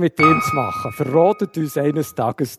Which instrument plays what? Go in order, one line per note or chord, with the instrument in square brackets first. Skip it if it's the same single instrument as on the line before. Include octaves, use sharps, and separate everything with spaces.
[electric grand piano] D#6 C#7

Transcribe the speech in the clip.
mit ihm zu machen, verrotet uns eines Tages